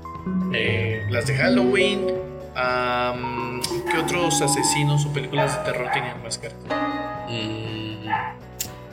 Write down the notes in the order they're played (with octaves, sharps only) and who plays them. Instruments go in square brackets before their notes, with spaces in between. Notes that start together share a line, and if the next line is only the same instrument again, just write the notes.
[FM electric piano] C6
F#3
G#2
A#6
C3
B3
F#4
C#5
[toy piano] A#5
F#4
F4
C#4
D4
B5
D#4
[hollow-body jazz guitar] D#5
[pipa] C#4 D4 D#5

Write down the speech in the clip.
Eh, Eh, las de Halloween. Am, ¿Qué otros asesinos o películas de terror tenían máscaras? mm,